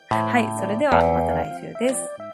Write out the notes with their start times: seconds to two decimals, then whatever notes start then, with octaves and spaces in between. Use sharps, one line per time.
0.11 A2
0.92 E2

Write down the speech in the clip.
はい、それではまた来週です。